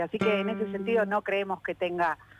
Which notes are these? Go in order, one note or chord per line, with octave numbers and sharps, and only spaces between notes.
G3